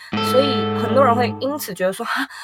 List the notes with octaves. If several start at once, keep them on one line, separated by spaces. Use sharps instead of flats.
G#2 A4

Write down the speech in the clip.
所以很多人会因此觉得说哈，